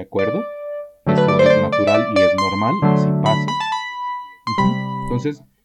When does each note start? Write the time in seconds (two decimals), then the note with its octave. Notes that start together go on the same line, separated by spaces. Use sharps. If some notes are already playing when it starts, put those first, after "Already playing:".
0.19 D5
1.07 D3 F#3 A3
1.18 B4
1.28 D5
1.39 C5
1.46 D5
1.50 C5
1.72 D5
1.87 E5
1.94 D5
2.16 D5
2.38 C6
2.82 D3 F#3 A3
3.26 B5
3.48 B5
3.60 A5
3.72 B5
4.47 C6
4.58 C3 G3 B5